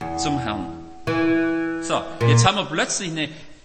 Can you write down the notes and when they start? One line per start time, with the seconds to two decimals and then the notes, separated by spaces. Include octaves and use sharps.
0.01 E2
1.07 E3
2.21 A#2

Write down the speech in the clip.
zum Herrn. So, jetzt haben wir plötzlich eine